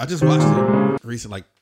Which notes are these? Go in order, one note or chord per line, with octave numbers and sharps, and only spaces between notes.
C3 D#3 C4
A#2 A#3
G#3
C3 C4
G#3
C#3 C#4